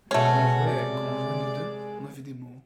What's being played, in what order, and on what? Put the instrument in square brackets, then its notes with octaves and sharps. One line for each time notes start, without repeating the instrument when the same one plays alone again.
[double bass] B2 [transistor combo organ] G#3 [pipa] A3 C#4 [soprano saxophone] F#4
[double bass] C3 [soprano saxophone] D5